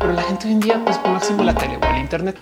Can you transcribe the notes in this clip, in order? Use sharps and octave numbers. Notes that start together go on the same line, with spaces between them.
G#3
F3
A#3
C#4
C#4
G#3
A#3
C#4
D#4